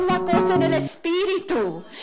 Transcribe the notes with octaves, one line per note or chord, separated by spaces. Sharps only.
F#3
F#3
C#3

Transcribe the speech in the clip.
la cosa en el espíritu,